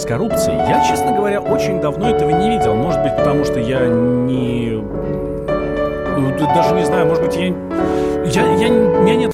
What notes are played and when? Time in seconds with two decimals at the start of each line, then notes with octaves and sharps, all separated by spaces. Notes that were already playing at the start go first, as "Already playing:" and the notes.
Already playing: D2 D3 F#3 D5
0.30 E2 D3 F#3 E5
0.59 F#5
0.66 A5
0.74 F#5
0.88 F#2 D3 F#3 F#5
1.45 D2 D3 F#3 E5
2.03 D2 D3 F#3 F#5
2.32 F#5
2.61 A2 F#3 F#5
2.89 E5
3.18 D2 D3 F#3 D5
3.76 E2 E3 B4
4.33 F#2 D3 F#3
4.91 D2 D3 F#3
5.48 D2 D3 F#3 D5
5.77 D5
6.06 F#2 F#3 D5
6.42 A5
6.49 F#5
6.56 E5
6.64 D2 D3 F#3 D5
6.92 B4
7.21 F#2 F#3
7.71 E4
7.78 D2 D3 F#3 F#4
8.36 F#2 E3 A4
8.65 B4
8.94 F#2 E3 A4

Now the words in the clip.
с коррупцией? Я, честно говоря, очень давно этого не видел. Может быть, потому что я не ну, даже не знаю, может быть, я, я, я, у меня нет